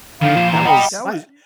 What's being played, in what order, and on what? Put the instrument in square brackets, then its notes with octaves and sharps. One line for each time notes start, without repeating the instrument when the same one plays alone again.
[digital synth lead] D3 [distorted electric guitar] D#3 F3 [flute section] F5 B5
[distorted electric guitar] A#2 C5 [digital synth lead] F3
[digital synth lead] E3 [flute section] A#5
[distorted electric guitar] G3 B5 [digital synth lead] D#5 [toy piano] F#5 G5